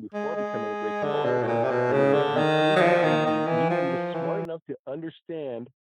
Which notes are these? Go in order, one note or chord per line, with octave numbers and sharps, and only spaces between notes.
G#3
G#3
D3
B2
A2
A#2
C3
B2
C#3
D3
D#3
F#3
F3
D#3
D#3
E3
F3
E3